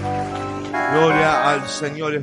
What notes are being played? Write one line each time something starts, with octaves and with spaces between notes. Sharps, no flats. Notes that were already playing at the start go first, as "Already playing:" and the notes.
B3
C4 E6
E4 F#4 F5 G#5
G3 C5 F#5 C#6
D#4 D#5 G#5
C#5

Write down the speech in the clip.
Gloria al Señor.